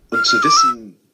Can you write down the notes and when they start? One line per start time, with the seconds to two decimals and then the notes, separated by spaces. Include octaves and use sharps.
0.13 F6
0.28 F6
0.43 D6
0.57 E6